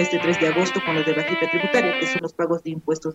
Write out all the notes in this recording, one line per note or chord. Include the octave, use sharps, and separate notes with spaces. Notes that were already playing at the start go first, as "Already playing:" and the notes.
Already playing: D4
F3
G3
A3
A#3
C4
E4
D4
E4
D4
C4